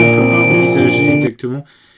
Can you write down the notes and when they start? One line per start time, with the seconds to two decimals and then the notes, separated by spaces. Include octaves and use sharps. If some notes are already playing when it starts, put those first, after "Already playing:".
Already playing: A#1 A#2 D7
0.21 C4
0.50 F3
0.79 A#1
1.08 D3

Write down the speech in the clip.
On peut pas envisager exactement